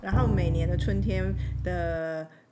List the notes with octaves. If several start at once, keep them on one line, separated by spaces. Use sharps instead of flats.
C2 G2 B2 D3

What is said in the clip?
然后每年的春天的。